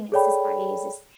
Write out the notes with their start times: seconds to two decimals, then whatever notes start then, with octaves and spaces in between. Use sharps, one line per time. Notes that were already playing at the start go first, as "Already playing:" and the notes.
0.12 G#4 A4 C#5 D5 G5 B5